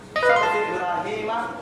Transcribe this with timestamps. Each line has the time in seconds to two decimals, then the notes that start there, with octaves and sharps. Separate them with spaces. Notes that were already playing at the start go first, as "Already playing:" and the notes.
0.16 D#5
0.23 B4
0.29 F5
0.36 C6
0.43 A5